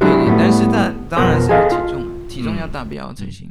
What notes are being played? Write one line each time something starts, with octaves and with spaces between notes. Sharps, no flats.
F#3 G#3 D4 E4 F#4 G4
A2 G3 A3 B3
F2 B2 B3 A#4 C5
G#4 A4 D#5 F5
F4